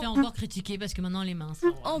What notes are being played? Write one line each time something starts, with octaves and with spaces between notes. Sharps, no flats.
C#4
F4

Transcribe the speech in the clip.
fait encore critiquer parce que maintenant elle est mince. En